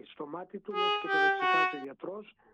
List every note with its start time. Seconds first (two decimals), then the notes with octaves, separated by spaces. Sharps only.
0.73 G#4
1.07 G4
1.40 F#4